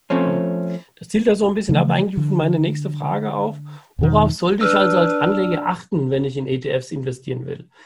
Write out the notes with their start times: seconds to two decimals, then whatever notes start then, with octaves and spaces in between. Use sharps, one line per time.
0.10 F3 A3 C4 C#4
1.69 C#3 E3 F3 A3
2.17 D3
3.99 E2 B2 D#3
4.61 D4 B4 E6 F6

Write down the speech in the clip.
Hm. Das zielt ja so ein bisschen ab, eigentlich von meine nächste Frage auf. Worauf sollte ich also als Anleger achten, wenn ich in ETFs investieren will?